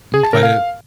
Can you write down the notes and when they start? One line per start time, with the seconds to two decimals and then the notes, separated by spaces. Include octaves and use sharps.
0.14 G#4
0.23 A5
0.33 A#4
0.43 F5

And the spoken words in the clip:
Okay. Weil